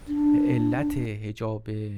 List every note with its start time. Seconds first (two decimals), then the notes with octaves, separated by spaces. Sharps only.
0.08 D4